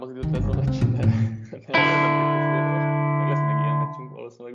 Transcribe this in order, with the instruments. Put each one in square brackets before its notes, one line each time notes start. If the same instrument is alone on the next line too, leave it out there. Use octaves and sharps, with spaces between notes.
[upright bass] D#3
G1
C#3
C4
A#2
A2
[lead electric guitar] D3 E4